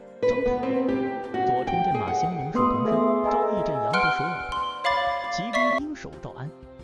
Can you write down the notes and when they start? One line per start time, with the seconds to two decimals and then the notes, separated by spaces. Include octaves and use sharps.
0.23 B4
0.46 B3
0.63 C4
0.88 G4
1.34 F#4
1.67 G5
1.95 G#4
2.08 F#5
2.54 A3 B3 B4 C6 D#6 E6
2.85 G#4 A4 E5
3.24 D#5 G#5 A#5 E6
3.93 B4 F#5 C6 F6 F#6 D7
4.52 C6
4.84 C#5 F5 B5 D6 A6
5.53 D5 E5 C#6 B6 C7